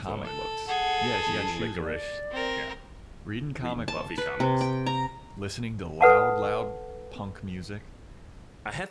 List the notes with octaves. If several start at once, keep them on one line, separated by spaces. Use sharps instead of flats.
A4
G#4 A4 F#5
A5
D5
C4 A#4
A5
B4
C3
G5
A#5
A4 B4 F#5 A5